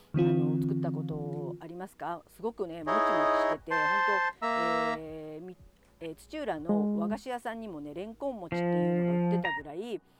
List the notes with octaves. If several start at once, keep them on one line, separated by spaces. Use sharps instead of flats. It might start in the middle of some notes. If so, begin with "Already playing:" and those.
D3 E3 C4 F4
D#4 E4 G#4 C#5 D#5
C5 A5 C6
A#3 E5 A#5 E6
G#3
F3
A#5